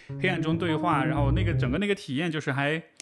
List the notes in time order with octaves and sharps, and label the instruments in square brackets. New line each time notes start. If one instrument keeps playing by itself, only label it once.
[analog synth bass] C#3
E3
A1
D#4
D3
D#3
B1
G#2
C3
C2